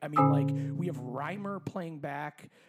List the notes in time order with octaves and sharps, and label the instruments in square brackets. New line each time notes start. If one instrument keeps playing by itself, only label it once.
[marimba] A#2 D3 C#4 G#5 D#6 E6